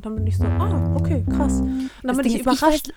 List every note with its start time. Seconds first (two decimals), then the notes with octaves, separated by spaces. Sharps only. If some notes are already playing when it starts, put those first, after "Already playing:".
0.17 B1 F#2
0.39 E2
1.28 C2 C4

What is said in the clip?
Dann bin ich so, ah, okay, krass. Und dann Das bin Ding ich ist, überrascht.